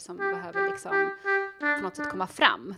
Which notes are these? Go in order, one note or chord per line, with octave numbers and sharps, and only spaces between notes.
G4
G4
G4
G4
D4
D4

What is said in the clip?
som behöver liksom på något sätt komma fram,